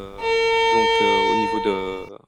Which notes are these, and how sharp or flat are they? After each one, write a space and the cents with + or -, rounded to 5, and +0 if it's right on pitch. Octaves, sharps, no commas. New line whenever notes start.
A#4 -45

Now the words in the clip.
donc au niveau de,